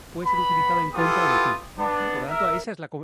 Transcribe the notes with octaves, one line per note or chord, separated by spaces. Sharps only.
B3 B5
B3 E4 F4 G4 A4 D#6
B3 D4
A#4 E5